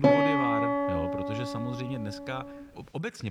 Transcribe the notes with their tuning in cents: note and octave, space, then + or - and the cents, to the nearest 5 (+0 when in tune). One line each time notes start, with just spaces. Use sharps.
C#4 +35